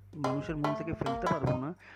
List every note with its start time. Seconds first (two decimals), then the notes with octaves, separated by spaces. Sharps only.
0.24 G#3
0.64 A3
1.06 A#3
1.26 E4
1.47 D#4